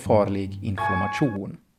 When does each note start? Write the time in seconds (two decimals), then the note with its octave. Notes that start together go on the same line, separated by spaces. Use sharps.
0.06 G2
0.78 G#5 C#6 G#6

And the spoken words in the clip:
farlig inflammation.